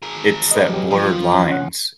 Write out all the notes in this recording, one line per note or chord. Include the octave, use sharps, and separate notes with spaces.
G#4 A#4
B4 D#5
F#3 G4
F3
E2
C#4 F#5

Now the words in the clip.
It's that blurred lines.